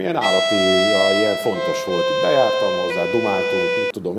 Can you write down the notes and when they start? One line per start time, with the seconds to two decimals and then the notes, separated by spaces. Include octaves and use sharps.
0.23 E5
1.55 C5
1.90 C5
2.90 B4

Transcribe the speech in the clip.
ilyen állatira ilyen fontos volt. Így bejártam hozzá, dumáltunk, mit tudom